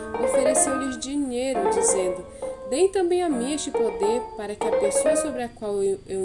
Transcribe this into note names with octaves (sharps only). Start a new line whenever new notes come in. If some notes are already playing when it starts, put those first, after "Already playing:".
Already playing: A3 D#4
A#4
C5
C#5
D#5
F4
D#4
A3 C4 D#4 F4
A4
A#4
C5
C#5
C5
F#3 A#3 D#4
A#4
A#4
A4
A#4
C5
C#5
C#5
F3 C4 D#4 D#5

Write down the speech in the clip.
ofereceu-lhes dinheiro, dizendo: Deem também a mim este poder, para que a pessoa sobre a qual eu, eu